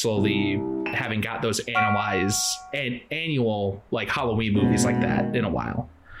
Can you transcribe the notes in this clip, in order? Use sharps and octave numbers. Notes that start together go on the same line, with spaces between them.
C2
E7
F#5 C#6 F6 B6 D7
G#2 B2 G#3 A#3 C#4
D#3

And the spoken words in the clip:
slowly having got those analyze and annual like Halloween movies like that in a while.